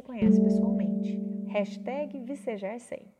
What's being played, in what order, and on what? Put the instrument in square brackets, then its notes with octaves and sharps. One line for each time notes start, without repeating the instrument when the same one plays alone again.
[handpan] G3 A3